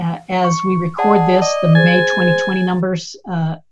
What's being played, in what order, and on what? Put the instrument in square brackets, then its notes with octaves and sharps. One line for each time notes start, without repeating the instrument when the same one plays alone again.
[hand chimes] C#6
[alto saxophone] G#4 [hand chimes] D5 F#5 A5
[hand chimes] D5 [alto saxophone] D#5
[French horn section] G#4 C5 [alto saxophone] G#5 [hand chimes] A6